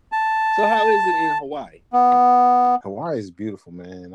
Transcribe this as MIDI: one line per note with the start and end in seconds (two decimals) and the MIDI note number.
0.12 1.38 81
1.93 2.75 59